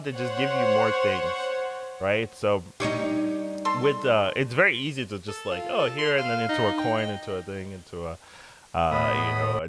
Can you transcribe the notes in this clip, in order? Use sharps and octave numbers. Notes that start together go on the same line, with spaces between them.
C5 C#5 F#5
G3 D4 D#4 C#5 D#5
A4 C6
A4
F4
A4
C6
F5
D#4
G5
D#5
A2 B3 C#5 D#5 B5